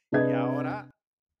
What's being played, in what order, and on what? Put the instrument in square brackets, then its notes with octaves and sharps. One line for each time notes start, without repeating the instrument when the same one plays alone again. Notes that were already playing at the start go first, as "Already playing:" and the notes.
[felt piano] C3 D4 G#4 B4 D#5 G#6